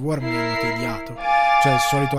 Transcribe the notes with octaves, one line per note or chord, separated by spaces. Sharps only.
E4 A#4 C7
F5 G#5 D6 A6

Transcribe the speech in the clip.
War mi hanno tediato. Cioè il solito